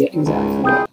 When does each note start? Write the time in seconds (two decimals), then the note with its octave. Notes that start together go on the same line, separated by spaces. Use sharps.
0.11 F#3 G3 C4
0.26 C#2 G#2 D#3
0.64 C2 E4 F4 G#4 G5 D#6 G6